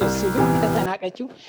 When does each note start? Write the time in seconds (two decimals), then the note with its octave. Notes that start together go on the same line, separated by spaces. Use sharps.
0.01 C2
0.38 C3 E3 B3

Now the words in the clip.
እሱ ግን ከተናቀችው